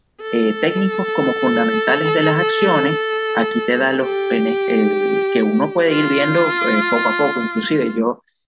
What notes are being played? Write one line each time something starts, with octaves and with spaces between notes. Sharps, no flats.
A4
G4
F4